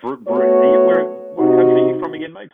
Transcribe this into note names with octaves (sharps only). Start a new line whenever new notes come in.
A3 B3 F#4 C#5
C3 D#4 F#4